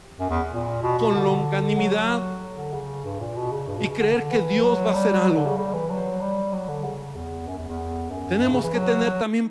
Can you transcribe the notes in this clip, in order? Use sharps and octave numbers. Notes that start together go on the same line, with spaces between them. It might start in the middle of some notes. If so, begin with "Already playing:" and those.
F#2
E2
A#2
B2
B2
D3
F#3
D3
C#3
G2
A#2
B2
C#3
G2
B2
C#3
D3
D3
E3
F#3
G3
F#3
D3
C#3
G3
E3
F#3
G3
F#3
D3
C#3
E2
F#2
E2
E2
F#2
G2
C#3
E3
F#3
F#3